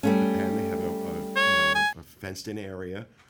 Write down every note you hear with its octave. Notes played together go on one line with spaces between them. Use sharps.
G3 A3 C#4
C#5
G#5